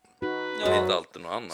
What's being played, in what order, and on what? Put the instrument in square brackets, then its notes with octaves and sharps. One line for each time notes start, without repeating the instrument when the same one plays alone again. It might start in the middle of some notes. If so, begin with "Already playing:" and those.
[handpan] D#4 F#4 [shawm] B4
[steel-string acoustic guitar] F#2 [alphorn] F#3 [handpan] F#4